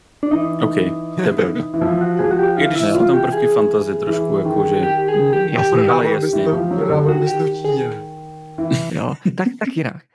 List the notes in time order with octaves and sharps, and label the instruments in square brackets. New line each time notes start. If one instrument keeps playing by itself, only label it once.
[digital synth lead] D4
[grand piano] E3 [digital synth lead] D#4
[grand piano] E3
[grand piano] F3 [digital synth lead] E4
[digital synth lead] F#4
[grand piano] F3 [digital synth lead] G#4
[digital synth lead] F#4
G4
[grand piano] E3 [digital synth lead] F4
[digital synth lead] E4
F4
G4
G#4
[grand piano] E3
D#3
[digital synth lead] G4
G#4
G4
G4
[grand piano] E3
F3
F#3
D3
[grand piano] D#3 [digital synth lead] F#4
[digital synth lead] G4
G#4
[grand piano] E3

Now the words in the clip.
OK, to je pravda. I když Jo. jsou tam prvky fantazie trošku, jako že... Mm, A jasně, prodával ale bys, jasně. to, prodával bys to v Číně, ne? Jo, tak, tak jinak.